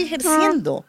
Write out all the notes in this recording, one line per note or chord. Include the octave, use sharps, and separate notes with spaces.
F#4
D#4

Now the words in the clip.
Ah. ejerciendo.